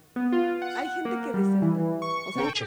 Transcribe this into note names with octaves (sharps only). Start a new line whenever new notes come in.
B3
F4
F#5
A#3
G3
E3
C#6
G5